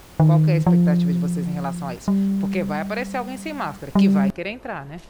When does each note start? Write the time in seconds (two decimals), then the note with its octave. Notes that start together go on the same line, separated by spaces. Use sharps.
0.20 D#3
0.67 F3
2.08 G3
3.95 G3